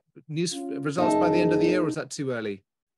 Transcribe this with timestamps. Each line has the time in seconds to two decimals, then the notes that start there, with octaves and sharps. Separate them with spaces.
0.51 C#4 F4
0.98 F#1 D#4 G#4 E5 A5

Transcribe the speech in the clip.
News results by the end of the year, or is that too early?